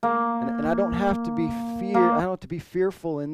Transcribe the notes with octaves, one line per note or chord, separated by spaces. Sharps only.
A#3
A#3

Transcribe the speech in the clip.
And, and I don't have to be fear I don't have to be fearful in